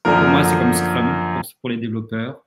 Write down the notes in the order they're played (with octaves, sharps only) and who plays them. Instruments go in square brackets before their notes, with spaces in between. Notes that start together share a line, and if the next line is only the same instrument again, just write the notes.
[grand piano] F#2 D3 F3 A#3 A#4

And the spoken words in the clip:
pour moi, c'est comme Scrum pour, pour les développeurs.